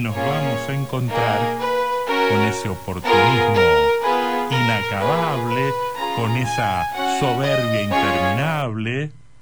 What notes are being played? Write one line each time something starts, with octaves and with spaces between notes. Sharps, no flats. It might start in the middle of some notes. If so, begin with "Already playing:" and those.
A#3 C#4 F4 G#4 C#5
A#3 D#4 G#4 A#4
B4
C#4 F#4 A#4
B3 F4 G#4 A#4
A#4
B3 F4 G#4 B4
A#4
A#3 F4 G#4 B4
B4
C#4 F4 G#4 A#5
G#5
C#4 F#4 F#5
D#5
C#4 F4 G#4 C#5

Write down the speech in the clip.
nos vamos a encontrar con ese oportunismo inacabable, con esa soberbia interminable,